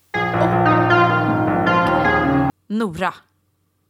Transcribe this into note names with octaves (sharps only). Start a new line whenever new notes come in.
A#1 G#4
A#1
A#1
D#4
A#1
A#1 F4
D#3
G#2
A#1
F3 F4
D#2
D#2 G#4
C#3